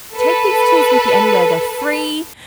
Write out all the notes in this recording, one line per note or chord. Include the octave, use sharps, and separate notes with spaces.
A4 B4